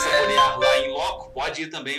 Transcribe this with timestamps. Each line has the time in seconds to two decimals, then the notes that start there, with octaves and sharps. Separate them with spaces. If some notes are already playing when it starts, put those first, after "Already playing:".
Already playing: C5 F6
0.13 D5
0.38 C6
0.62 C5 D5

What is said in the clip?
saborear lá em loco, pode ir também.